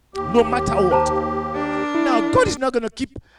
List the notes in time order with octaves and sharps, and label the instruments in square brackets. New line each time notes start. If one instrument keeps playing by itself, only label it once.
[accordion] D#2 G4
[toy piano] C5 A5 A#5
[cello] D4 A#4
[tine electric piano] E4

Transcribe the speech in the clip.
no matter what. Now, God is not going to keep,